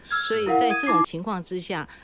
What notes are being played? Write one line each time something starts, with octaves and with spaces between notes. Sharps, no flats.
E6 F6 G#6
E4 A#4 F5 F#5
D#6 G#6 D#7
D#4 E4 D6 C7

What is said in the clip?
所以在这种情况之下，